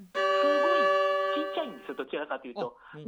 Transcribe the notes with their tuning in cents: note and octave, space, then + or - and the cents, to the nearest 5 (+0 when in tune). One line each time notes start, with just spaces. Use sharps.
G4 -10 D5 -40